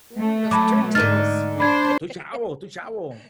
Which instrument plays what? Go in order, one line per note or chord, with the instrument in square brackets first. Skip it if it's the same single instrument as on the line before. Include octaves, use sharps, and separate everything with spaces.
[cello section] A3
[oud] F#3 [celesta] A5 B5 D6
[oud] G#2 D3 D#4 [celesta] F6 A6
[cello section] D4 C5 [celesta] B5 G#6